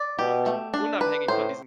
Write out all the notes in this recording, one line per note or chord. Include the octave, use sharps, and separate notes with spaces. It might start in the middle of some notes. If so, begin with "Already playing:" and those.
Already playing: D5
B2 G4
A3
D4
B4
A2 C5